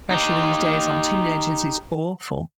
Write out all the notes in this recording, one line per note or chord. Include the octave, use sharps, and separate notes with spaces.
D#4 G4